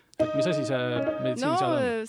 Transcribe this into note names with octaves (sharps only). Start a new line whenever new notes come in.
D#4
C#4
D#4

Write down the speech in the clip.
et mis asi see meditsiiniseade no, on?